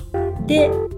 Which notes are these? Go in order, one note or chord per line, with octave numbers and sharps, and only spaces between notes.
F2 F4 G4
C3 D#3 F#3 A3
F2 G4 A4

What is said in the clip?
で